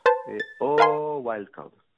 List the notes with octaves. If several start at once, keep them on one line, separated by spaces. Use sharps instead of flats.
B4 C5 A5
A6
A#4 B4 F5 G#5 C6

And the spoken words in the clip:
אה, או wild card.